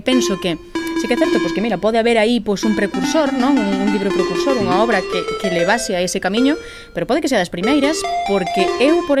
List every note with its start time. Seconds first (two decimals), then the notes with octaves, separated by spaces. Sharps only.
0.12 F4
0.75 E4
0.96 E4
1.17 E4
1.24 F4
1.32 E4
2.63 E4
2.94 C4
3.04 D4
3.25 C4
3.40 C4
3.57 D4
3.72 C4
3.87 D4
4.10 F4
4.19 G4
4.35 F4
4.50 G4
4.71 F4
4.92 G4
5.13 A4
5.28 A4
5.44 E5
5.59 C5
6.37 A#4
7.63 A4
7.84 G4
8.04 F5
8.26 G5
8.47 F5
8.59 F4
8.68 G4
8.87 F4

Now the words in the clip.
penso que sí que é certo, pois que mira, pode haber aí pois un precursor, non? Un, un libro precursor, unha mm. obra que, que le base a ese camiño, pero pode que sea das primeiras, porque eu, por